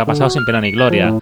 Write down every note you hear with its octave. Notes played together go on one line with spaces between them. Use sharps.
D3
F#4
F6
C#7
G#6
F3
A2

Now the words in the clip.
ha pasado sin pena ni gloria.